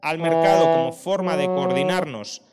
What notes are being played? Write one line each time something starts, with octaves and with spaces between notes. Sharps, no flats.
E3
F#3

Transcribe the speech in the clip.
al mercado como forma de coordinarnos